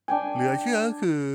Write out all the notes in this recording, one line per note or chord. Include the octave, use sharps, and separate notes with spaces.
D4 G5 G#5